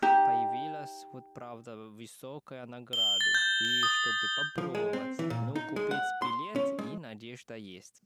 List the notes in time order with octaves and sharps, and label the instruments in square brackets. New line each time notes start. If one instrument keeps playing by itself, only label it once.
[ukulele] D#4 G4
[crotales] G7
A6
G6
G7
D#6
[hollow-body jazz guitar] F3
G#3
C4
E3
A#2
D#4
G#3
F#5
C6
C#4
G#3